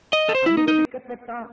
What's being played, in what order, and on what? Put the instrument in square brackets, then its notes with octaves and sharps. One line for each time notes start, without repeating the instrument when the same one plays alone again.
[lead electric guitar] D#5
A4
C5
E4
D#4
D#4